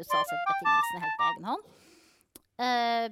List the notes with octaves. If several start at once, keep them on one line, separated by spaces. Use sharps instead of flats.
D5 C6
F5
G5 D6
A5 D6
A#5
A5
A#5 D6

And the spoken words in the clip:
USA setter betingelsene helt på egen hånd. Uh,